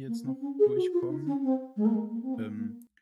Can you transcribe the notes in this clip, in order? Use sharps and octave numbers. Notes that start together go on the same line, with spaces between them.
A#3
C4
C#4
G#4
F#4
F4
D#4
C#4
C4
G#3
A#3
G#3
A#3
C4
A#3
A#3